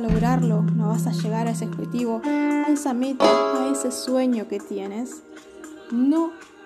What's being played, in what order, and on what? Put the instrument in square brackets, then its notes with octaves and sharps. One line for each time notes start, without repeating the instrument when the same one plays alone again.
[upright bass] E3 G3
[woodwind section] D4
[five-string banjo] C#4 E4 G#4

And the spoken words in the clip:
lograrlo, no vas a llegar a ese objetivo, a esa meta, a ese sueño que tienes, no